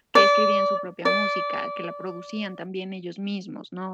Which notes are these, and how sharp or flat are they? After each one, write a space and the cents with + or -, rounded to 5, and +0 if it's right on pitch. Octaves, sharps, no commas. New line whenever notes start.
D5 -25
D5 -20